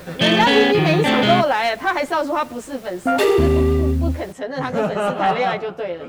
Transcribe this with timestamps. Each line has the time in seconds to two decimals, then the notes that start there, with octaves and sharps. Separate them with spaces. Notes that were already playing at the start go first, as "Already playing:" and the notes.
0.21 F3 A3
0.47 A3 B3 C#4
0.74 D#3 F3
1.04 A3 C4 D4
1.23 C3 G#3
3.06 C4 F5 F6
3.19 G4 G#4 A#4
3.38 D#2 C4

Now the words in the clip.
人家明明每一场都有来，他还是要说他不是粉丝，他就是不不不肯承认他跟粉丝谈恋爱就对了。